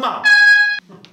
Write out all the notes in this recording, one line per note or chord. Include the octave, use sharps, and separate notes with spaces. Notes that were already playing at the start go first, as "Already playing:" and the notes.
G#5